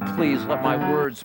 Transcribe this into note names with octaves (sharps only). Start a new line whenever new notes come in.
G2
A2
A2
C3
D3
F#3